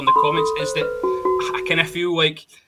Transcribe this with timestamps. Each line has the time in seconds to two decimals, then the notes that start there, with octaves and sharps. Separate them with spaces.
0.07 C6
0.16 A4 B5
0.37 A4
0.59 C5
0.81 B4
1.03 F#4
1.25 F#4